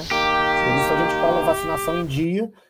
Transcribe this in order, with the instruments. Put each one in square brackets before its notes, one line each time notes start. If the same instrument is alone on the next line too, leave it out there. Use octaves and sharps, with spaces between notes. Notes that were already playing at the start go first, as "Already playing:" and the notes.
[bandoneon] D#3 A#3 [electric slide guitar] G4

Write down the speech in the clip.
Sim, Por isso a gente fala vacinação em dia,